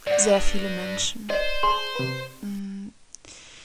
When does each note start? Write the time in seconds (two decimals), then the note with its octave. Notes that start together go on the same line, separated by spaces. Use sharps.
0.07 G2 D5 F#5
1.30 C5 D5 D#5
1.63 G#4 A5 C6
1.96 C3 B4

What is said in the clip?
sehr viele Menschen. Mm.